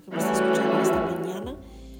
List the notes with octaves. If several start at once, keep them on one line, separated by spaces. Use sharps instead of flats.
E3 G3 A3 C#4 F#4